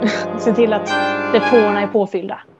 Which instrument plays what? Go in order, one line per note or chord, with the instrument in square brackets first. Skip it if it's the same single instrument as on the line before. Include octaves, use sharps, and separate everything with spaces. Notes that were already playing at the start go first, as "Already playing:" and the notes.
Already playing: [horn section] G2 F3 G#3
[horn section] G#2 G3 D4 F4 [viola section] G5
[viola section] G#5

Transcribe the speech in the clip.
Se till att depåerna är påfyllda.